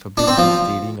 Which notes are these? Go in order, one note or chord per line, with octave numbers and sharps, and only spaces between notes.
D4
C4
F3